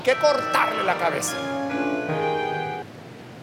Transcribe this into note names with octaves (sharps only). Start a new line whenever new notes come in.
D#3 D5 E5 G5
F3 G3
C#4 F4 G#6
A3 C#4 D4 F4 B4
D#3 G#3 D#4 G4 G#4 G5
B3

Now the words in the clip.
que cortarle la cabeza.